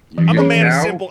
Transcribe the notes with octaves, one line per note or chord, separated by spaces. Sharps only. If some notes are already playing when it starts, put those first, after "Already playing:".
E3
C#4 G#4 C#5
E3